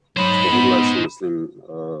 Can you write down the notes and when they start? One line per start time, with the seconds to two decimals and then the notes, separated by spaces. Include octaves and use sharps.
0.17 F#3 D#4 C5 B5
0.52 B3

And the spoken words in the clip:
z tohohle si myslím uh,